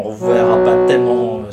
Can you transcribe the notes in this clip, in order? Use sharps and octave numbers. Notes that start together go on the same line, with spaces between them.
B2 F#3